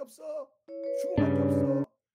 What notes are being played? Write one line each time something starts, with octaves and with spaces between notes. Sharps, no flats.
E4 C#5
B4 C#5
G2 C#3 D4